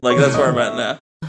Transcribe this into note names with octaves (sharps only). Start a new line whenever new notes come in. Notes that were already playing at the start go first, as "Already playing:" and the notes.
C3 E3 A3 C#5 C#6
D#5 D#6
E5 E6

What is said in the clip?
Like that's where I'm at now.